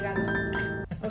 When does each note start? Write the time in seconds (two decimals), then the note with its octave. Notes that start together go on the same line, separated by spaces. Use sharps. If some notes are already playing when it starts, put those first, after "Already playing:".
Already playing: A1 A2 G3 G6
0.16 A1 A2 G3 A6
0.28 G6
0.35 A6
0.55 G6